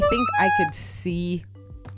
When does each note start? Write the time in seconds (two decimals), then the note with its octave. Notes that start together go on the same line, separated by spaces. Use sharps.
0.01 D5
0.09 E6
0.17 D#6
0.25 E6
0.33 G#5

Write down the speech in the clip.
think I could see.